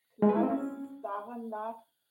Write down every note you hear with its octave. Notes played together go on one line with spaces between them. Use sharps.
G#3
B4
E4
C4
C#4